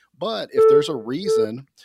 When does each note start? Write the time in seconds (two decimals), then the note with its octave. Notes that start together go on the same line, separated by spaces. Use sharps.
0.57 A4
1.25 A4